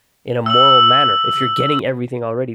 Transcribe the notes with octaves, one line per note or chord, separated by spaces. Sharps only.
E6 F#7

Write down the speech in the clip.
in a moral manner if you're getting everything already?